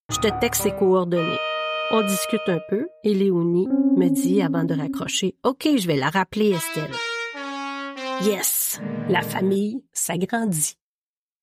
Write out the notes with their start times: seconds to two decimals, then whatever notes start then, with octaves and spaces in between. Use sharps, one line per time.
0.09 D1 D#6
0.30 F#5
0.59 G3
1.14 A#4 D#5
3.66 C4 C#4
6.52 E4
6.92 A#4
7.35 C#4
7.96 C4
8.76 A#2 D3 D#3 G#3 A#3 B3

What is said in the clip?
Je te texte ses coordonnées. On discute un peu et Léonie me dit avant de raccrocher OK, je vais la rappeler, Estelle. Yes, la famille s'agrandit.